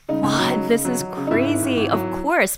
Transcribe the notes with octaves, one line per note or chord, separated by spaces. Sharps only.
C#3 D#4
C#2
F#3
C#3
C#3
F#3
F#3
C#3
D#4
G#1 E4
G#2
G#1
G#1
F#3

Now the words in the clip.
what? This is crazy. Of course.